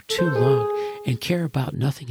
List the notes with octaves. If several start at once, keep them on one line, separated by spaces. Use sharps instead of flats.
A4
C5
A4
G#4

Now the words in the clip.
too long and care about nothing